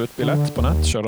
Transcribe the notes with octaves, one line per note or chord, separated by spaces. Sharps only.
D3
D#2